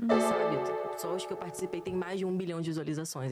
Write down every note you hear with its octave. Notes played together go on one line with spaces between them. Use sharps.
F#4 G#4 A4 C5 D5 E5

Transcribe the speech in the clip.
sabe? Só os que eu participei tem mais de um bilhão de visualizações.